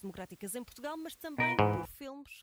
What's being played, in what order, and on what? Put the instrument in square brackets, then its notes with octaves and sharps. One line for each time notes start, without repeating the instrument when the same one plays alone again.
[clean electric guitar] B2 A#4 B4
[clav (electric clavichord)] G#2 [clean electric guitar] E3